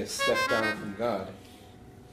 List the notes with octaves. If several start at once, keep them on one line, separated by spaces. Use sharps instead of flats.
C#5
C5
C#4
D#4